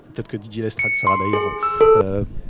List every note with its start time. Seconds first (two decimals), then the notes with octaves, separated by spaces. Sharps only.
0.79 C#7
1.07 C6
1.33 G#4
1.63 E6
1.81 A4